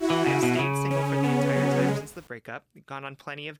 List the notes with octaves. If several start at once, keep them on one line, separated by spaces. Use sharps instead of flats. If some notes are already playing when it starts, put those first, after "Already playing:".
Already playing: E4 F#4
E3
C#3
B2
C#3
C#4
B3
F#3
G#3